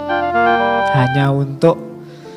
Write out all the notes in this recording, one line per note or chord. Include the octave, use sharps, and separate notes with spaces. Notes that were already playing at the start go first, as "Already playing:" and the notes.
Already playing: D4
F4 G5
F5
A#3 F5
G5
G3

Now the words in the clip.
Hanya untuk